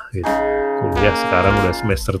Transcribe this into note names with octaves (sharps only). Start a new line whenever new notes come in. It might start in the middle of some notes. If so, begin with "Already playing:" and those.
C#3 D#4 G#4
A#3
F4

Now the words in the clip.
gitu. Kuliah sekarang udah semester